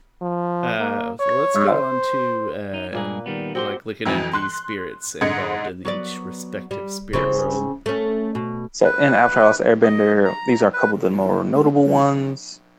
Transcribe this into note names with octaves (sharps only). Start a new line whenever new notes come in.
F3
A#3
C#5
C5
D#4
G2 A#2 G#3 A#3 G#4 B4
D#3 G3 B3
C4 F#4 G4 C5 G5 C6
F2 E3 F#3
C6 F#6
G#2 D3 D#5 G#6 C#7
F#3 B3 D5
G3
C#3 C4 E4
A3 C#4
B2
B4
D#5
A#5
B4